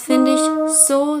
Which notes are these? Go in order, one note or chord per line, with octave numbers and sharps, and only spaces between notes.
D#4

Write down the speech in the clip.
finde ich so,